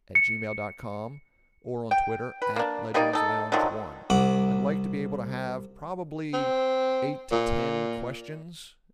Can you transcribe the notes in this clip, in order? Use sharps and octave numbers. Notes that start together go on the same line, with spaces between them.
C#7
G5
B4
A#3 D4
G3 A#3 D#4 D5
D#4 A4
D3 D#3 F3 F#3
C2 F#5 D6
C4
A#2